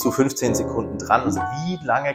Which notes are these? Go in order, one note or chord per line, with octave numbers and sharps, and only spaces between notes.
E5 C6
E2 C3 C#4 C5 D#5
F#2 D#3
F#5 A5 C#6 F#6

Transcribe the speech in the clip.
zu 15 Sekunden dran. Also wie lange